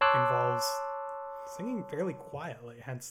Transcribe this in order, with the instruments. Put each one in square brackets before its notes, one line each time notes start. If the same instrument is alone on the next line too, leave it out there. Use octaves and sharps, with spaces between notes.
[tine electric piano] C#5 A5 C6 D6 E6 F#6